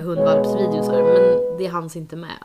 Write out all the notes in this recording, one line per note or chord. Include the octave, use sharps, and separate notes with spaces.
B2 G#3 B3 C#5
B4